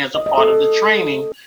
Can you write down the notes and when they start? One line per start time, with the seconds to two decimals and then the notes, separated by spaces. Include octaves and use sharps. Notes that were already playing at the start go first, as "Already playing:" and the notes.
0.15 D#5
0.26 D#5
0.38 A4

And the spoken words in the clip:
as a part of the training